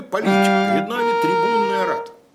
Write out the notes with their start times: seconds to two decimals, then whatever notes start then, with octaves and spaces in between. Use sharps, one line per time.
0.23 G3 F5
0.97 A#4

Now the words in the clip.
политик, перед нами трибунный оратор.